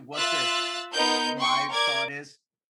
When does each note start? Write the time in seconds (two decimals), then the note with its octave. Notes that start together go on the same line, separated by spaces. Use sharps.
0.15 F4 E5 E6 F#6 A6
0.93 B3 D#4 A#4 G6
1.38 G5 C6 C#6
1.70 A#4 D5 D6 G#6